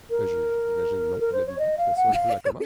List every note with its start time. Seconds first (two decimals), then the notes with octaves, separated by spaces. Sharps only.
0.10 A#4
1.20 A#4
1.33 C5
1.47 C#5
1.59 D#5
1.78 F5
1.96 F#5
2.14 F5